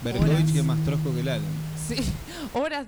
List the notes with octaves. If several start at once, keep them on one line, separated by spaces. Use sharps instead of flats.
D#3 E4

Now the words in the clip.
Berkovich horas que es más trosco que el Alan. Sí, horas